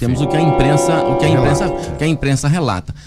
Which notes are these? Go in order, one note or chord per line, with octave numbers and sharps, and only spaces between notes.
B2 D#3 F#3 G3 C#4 F4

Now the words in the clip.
temos o que a imprensa, o que a imprensa, relata, que a imprensa relata.